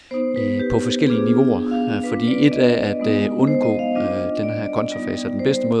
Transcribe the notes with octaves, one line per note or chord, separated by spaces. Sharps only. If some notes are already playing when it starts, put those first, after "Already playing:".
B3 D#4 C5
B4
G4
B3 D4 F4 G#4
F5
F5
B3 D4 F4 B4
D5
D#5
G#3 B3 D#4
C5
D#5
F5
G3 D4 F4 D#5
D5
G3 B3 D#4
C5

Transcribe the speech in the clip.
på forskellige niveauer. Øh, fordi et af at øh, undgå øh, den her kontrafase, og den bedste måde